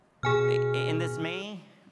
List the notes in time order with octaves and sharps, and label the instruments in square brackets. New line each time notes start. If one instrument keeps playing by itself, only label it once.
[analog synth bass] B2 [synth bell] G#4 G#5 F6